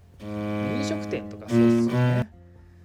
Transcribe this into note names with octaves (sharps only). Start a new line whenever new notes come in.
G#2
A#2
B2